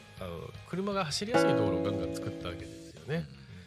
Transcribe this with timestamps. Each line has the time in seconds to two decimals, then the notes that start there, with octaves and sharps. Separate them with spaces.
1.34 E3 C#4